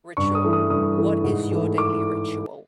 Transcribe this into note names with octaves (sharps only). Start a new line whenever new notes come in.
G2 C#6
D#6
E3 A3
D#6
G2 D#6
E3 A3
G#2
E3 A3
D6